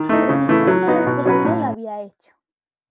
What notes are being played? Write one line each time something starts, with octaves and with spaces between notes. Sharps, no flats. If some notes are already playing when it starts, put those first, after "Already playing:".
Already playing: D#3
A3 D#4
C#3
E3 A3 E4
F#3
B3 D#4 F#4
B2
F#3 C#4 F#4 B4
A2